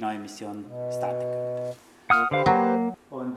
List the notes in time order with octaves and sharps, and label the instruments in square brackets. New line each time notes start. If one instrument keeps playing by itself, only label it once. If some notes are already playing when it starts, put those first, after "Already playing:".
[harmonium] B2
[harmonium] A#2 A#3 F4 [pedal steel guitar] F#5 D#6 F6
[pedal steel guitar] D3 F5 [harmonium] G4 B4 C5
[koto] F#3 [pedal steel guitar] A#3